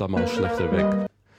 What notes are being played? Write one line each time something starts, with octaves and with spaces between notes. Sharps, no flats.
A#3 B4
A#4
A#3
B4
G3
D#5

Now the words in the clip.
da mal schlechter weg.